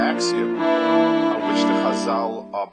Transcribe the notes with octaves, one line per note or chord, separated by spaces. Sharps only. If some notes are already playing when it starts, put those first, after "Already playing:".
Already playing: F3 A#3 D4
F4
E3 A#3 D4 E4
G3 A#3 D4 E4